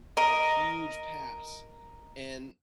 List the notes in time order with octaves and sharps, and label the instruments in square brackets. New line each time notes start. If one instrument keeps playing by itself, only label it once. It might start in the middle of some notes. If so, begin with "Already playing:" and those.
[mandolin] A#4 D#5